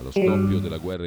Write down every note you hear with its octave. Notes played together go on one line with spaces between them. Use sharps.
G3
F#3
G2